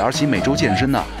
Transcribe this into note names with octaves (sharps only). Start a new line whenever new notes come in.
D#3 D#5
F#3
E5
G#2
F#5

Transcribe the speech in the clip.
而且每周健身呢，